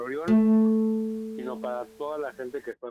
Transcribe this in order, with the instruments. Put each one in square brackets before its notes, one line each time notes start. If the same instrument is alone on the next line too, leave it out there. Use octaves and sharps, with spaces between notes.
[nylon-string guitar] A3